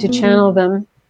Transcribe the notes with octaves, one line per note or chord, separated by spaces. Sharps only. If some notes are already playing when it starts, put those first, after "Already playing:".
Already playing: A#2
B3
A#3